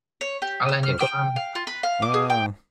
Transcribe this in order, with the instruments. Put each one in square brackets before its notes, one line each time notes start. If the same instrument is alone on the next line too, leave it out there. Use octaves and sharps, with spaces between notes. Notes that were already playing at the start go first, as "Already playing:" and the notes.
[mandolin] C#5
G4
E6
F6
G5
F5
F4
B4
F5
D6
G#4
G5